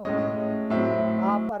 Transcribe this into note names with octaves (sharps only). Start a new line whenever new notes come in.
A2 G#3 C#4 D#5
A2 F#3 C4 E5